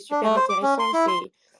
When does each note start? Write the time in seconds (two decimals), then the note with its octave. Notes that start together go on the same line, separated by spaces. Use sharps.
0.11 D4
0.23 A3
0.36 C5
0.49 D6
0.62 C#4
0.79 C6
0.94 E4
1.08 C6